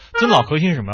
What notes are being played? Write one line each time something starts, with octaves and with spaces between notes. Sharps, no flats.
A#4
G#4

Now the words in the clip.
尊老核心是什么？